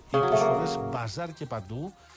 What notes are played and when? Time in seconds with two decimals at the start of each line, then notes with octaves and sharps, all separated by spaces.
0.14 C#3
0.23 F#3
0.32 A3
0.41 A#3